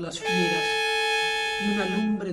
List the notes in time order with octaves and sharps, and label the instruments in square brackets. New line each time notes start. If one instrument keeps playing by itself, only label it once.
[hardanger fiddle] A4 G#5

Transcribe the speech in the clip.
las fieras y una lumbre